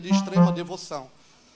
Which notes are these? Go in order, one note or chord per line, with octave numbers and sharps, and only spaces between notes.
G3
F3